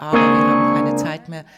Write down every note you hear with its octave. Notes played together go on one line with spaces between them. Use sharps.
C#2 A#3 C4 D4 G#4 C#6